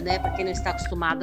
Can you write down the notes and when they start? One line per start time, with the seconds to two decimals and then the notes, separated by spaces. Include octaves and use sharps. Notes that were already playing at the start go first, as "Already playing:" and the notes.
Already playing: C#3
0.10 F#5
0.24 F#5
0.34 F5
0.68 F5